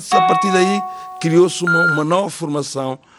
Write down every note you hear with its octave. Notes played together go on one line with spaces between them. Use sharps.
F#4
F6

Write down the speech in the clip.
a partir daí criou-se uma, uma nova formação